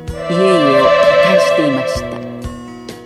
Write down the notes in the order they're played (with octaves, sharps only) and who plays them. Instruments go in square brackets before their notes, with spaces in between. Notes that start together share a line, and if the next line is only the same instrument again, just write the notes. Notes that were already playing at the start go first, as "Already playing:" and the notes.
[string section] C5 D5 E5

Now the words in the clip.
家々を破壊していました。